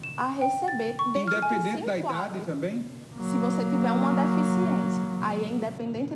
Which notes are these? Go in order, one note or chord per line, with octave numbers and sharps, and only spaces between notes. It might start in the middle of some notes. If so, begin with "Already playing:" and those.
E7
G5
A6
C#6
F6
G#5
F#3 A#3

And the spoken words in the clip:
a receber. Independente da idade também? Se você tiver uma deficiência. Aí é independente